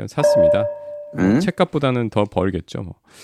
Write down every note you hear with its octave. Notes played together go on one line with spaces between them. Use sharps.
D5 A#5